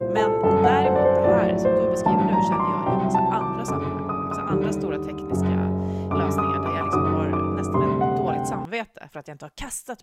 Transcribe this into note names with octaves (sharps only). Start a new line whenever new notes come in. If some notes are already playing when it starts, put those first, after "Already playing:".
Already playing: C2 A#2 G3 C5
A4
G1 F#2 F#3 A4
F#5
C5
D5
C5
A#1 A2 F#3 D5
C5
A1 G2 F#3 A5
A#5
D6
C6
C2 C3 F#3 G5
A5
D6
F#1 F#2 D3 D6
D#6
D#6
D#2 D3 G3
F#1 F#2 F#3
F#2 D3 G3 D6
D#6
D6
D6
F#1 F#2 D#3 F#3 D#6
D6
D2 C3 G3 C6
F#5
G5